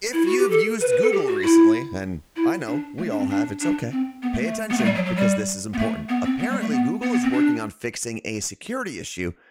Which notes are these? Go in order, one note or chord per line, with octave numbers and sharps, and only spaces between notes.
E4
F#4
G4
A4
B4
B4
A4
G4
F#4
E4
E4
D4
A3
D4
C4
D4
D4
C4
B3
A3
A3
B3
A3
G3
F#3
F#3
G3
B3
A3
B3
C4
B3
G3
A3
B3
B3
B3
C4
D4